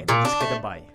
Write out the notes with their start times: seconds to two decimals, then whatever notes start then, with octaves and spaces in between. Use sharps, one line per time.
0.09 A#2
0.25 D4
0.41 A3